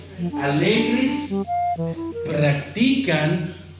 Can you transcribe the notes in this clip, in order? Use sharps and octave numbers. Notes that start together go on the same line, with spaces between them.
F3
D4
E3
D4
D4
G3
F5
E3
E4
A#4
D5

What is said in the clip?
alegres practican